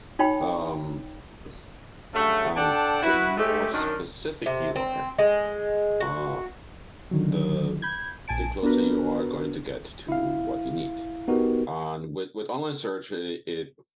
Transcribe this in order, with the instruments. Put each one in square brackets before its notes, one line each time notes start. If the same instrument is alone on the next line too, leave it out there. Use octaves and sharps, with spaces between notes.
[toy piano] D#4 C#5 G5 B5
[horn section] G2 C#3 F#3 A3
D4 A4 D5 F#5 G5 A5
E4 F#4 B4
G#3 A3 G4
F#2 D#3 D4
[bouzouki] C3
C4
G#3
F#4
[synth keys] D3 D#3 F#3
B5 G6 G#6
A#1 G#5 A5 D7
B3 D4 F4 F#4 A#4 B4
[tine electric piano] E4 F5
B3 D#4 F#4 G4 A#4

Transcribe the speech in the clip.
Um and the more specific you are, uh the the closer you are going to get to what you need. And with, with online search, it, it